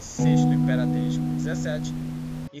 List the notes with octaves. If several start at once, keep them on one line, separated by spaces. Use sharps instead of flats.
D#3 B3